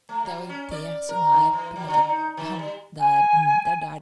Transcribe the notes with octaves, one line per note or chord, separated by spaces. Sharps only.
A3
F#3
C#4
D5
A#4
D#3
E3
F#3
D3
D#4
D#3
G3
G#5